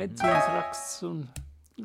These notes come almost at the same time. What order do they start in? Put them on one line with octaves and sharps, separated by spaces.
G5 E5 C#5 D#5 G#5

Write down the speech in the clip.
medicīnas raksts un